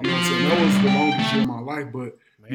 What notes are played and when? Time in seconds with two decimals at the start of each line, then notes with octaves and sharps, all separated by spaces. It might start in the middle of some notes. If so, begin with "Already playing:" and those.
0.05 F3 F4
0.51 A2 G3
0.88 G5
1.19 A3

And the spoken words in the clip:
you know what I'm saying? That was the longest year of my life, but Man.